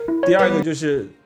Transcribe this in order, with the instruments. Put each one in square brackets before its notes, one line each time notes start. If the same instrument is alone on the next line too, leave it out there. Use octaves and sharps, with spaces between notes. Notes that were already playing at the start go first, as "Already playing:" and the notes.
Already playing: [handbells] A#4
E4
C#5
[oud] G3 B3 [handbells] B4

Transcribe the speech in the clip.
第二个就是